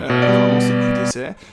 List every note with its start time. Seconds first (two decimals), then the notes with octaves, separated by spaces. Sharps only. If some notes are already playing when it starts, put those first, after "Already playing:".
0.10 B2
0.22 D5
0.28 G3 B3